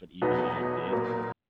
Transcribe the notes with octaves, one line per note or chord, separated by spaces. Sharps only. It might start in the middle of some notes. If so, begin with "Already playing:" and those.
E2 B2 F#3 B3 D#4
A#2 F#3 A#3